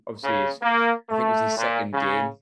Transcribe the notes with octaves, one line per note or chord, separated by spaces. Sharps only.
C#3
A#3
A3
A#2
C#3